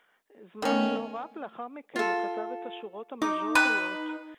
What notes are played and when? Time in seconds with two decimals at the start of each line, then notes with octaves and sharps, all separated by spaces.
0.62 D#3 A3 B3 C#4
1.96 F4 A4
3.22 D#4 D6
3.55 B4